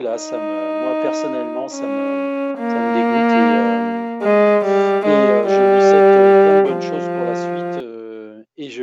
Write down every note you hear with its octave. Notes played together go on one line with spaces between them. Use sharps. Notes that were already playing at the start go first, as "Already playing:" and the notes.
D#4
C#4
A#3
G#3
G3
G#3
G3
F3